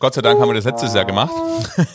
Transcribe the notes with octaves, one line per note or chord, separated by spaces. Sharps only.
G#4
A#2
E4